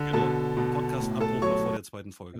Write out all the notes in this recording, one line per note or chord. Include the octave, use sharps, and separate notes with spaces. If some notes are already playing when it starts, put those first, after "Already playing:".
Already playing: D3
B2 A4 A5
B2
A2
A4 A5
F#3 C#5 C#6